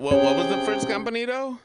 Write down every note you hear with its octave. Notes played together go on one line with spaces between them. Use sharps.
C3 C#4 G#4 C#5 G5